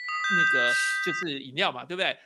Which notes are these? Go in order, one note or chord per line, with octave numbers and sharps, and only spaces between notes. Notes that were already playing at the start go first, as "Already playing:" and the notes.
Already playing: B6
D#6
G6
G6